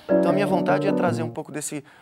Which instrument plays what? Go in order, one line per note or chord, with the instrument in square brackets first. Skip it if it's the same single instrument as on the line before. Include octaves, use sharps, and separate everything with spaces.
[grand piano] F#3 C#4 E4 [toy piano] B4 D5
[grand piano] D3 [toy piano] C#5 E5
[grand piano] F#3 B3 D4
[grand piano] D3 [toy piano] A#4 C#5
[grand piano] F#3 B3 D4
A#2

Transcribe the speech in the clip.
Então a minha vontade é trazer um pouco desse